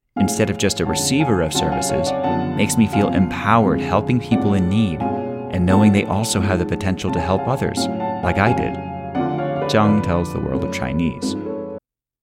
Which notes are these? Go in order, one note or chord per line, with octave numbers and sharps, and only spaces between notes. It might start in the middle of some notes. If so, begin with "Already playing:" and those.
A2 F3 G#3 F5 G#5
F2 D3 G#3 C#4 F#5 A5
F5 G#5
C#3 F#3 C#4 F4 F#5 A5
F5 G#5
C#5 F5
D5 F#5
F#2 D3 F3 B3 F#5 A5
F2 C#3 F#3 B3 F4 F5 G#5
F2 D3 G#3
A2 F3 G#3 D5 F#5
B2 G#3 C#4 F4 F5 G#5
A2 F3 A3 D4 F#5 A5
G#2 F3 G#3
C#3 F3 G#3 C#4 F4 A5
G#5
F#5
F5 G#5
A2 F#3 C#4 F4 F5 G#5
F#5 A5
F5 G#5
F2 C#3 F#3 F5 G#5
D3 F3 A3 F4 D5 F#5
C#5 F5
F5
B4 D5
F2 D3 F3 B4 D5
F#2 F3 A3 C#4
G#2 F3 G#3 B4
A4 C#5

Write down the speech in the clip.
instead of just a receiver of services makes me feel empowered helping people in need and knowing they also have the potential to help others, like I did. Zhang tells the world of Chinese.